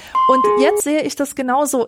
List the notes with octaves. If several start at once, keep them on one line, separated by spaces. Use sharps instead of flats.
C6
G#4